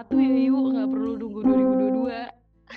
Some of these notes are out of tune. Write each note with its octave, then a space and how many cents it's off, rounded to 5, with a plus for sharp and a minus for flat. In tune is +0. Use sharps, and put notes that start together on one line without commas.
C4 +20
C4 -15